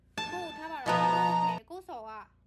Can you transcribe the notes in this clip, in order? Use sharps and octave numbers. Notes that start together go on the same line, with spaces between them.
A5
B2 F3 B3 A#5